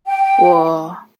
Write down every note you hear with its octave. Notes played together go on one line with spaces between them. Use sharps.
G5